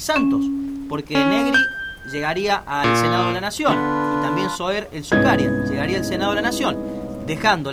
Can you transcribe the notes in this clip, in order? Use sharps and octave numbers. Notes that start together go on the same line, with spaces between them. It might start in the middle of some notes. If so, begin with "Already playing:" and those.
C#4
C#4
G6
A#2
D3 B3 D4 F4 B4
C2 G#2 B3 C#4 D#5 G#6